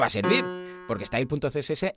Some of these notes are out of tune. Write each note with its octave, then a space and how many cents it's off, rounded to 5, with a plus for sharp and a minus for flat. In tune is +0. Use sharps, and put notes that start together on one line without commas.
F#3 -40